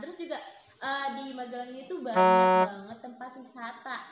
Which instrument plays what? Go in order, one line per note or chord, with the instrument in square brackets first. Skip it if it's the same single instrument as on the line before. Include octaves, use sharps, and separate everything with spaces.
[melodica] F#3